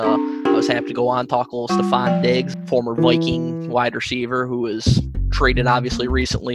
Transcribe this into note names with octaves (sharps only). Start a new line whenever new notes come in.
C4 D4 A4
C#4 D4 F4 G4 A#4 G5
G3 F4 C#6
F3 D5 G5
E3
C2
F#1
C3
A#3
D2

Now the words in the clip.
uh, I was happy to go on talk a little Stefon Diggs, former Viking wide receiver who was traded obviously recently